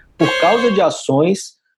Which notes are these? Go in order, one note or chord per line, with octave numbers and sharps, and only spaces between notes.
C5 C#5